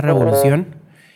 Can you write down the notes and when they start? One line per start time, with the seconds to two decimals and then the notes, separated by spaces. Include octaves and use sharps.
0.08 E3
0.14 G2
0.20 E2
0.25 E3
0.31 C#3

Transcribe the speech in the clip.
revolución